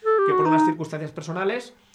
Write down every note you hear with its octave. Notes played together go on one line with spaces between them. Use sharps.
A4
G4
F#4
D#4